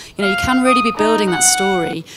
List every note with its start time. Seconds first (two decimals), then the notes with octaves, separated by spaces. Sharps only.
0.20 F5
0.66 D#6
0.97 D#4
1.30 F#5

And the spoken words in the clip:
You know, you can really be building that story.